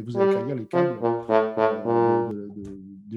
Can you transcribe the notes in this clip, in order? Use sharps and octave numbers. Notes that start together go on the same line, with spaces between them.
G3
F3
A#2
A2
A2
A#2